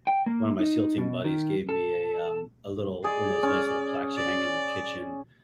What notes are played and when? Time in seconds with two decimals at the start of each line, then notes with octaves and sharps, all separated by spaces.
0.07 G5
0.26 A#3
0.59 D#4
0.98 B2
1.24 D#3
1.69 A4
3.04 G#4 D5
3.43 C#4
4.17 D5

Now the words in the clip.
One of my SEAL team buddies gave me a um, a little one of those nice little plaques you hang in your kitchen